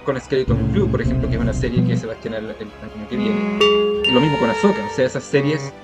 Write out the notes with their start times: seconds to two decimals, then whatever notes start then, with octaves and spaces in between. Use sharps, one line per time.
0.47 C2 A2 C#3
1.04 D#1 B1 C3 A#3
1.76 B2 F3 G3 B3
3.13 F#3 G#3
3.61 G#4 F7
4.04 A4 A#4 F7
5.33 C#3